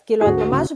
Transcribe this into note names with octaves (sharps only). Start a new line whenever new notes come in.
G#4
D2 F#4
C#3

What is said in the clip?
כאילו, את ממש